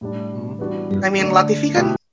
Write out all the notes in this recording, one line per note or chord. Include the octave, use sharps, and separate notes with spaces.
A2 G3 D4
E3 G3 B3 D4 F#4
D3 A3 D4
B2 A3 E4 G4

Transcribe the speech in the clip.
Hmm. I mean Latifi kan